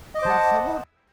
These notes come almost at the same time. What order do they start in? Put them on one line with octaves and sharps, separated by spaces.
D#5 D6 C5 A5 F#5